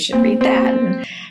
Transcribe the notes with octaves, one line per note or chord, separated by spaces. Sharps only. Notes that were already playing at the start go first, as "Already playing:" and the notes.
A#3 C4
C4
A#3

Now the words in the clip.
should read that. And